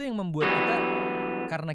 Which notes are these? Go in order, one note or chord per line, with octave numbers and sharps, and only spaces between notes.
D3 E3 F#3 G3 B3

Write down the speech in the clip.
yang membuat kita karena